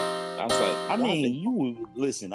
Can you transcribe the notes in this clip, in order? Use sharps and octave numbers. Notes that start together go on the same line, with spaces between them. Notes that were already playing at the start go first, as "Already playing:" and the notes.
Already playing: F3 C4 D#4 G4
F3 C4 D#4 G4